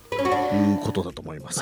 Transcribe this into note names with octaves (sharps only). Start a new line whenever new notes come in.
B4
C#4
F#4
D4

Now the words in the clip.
いうことだと思います。